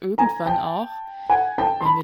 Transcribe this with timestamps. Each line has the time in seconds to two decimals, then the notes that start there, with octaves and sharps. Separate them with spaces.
0.18 G#5 A#5
0.46 G5 A5
1.30 F#5 G#5
1.58 G5 A5
1.81 C6
1.85 A5 B5